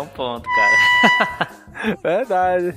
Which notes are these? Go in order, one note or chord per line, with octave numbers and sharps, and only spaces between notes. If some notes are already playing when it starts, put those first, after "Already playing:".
B5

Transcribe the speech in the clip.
um ponto, cara. Verdade.